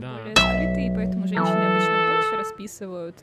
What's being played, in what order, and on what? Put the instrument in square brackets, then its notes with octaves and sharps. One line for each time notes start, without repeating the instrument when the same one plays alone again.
[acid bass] B1 [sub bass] F#3 [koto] E5
[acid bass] E3 [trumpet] A4